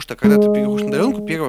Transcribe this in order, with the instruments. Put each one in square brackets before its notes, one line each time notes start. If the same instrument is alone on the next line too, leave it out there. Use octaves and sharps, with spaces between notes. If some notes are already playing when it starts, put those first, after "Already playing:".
[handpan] G#3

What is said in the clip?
что, когда ты переходишь на удаленку, первое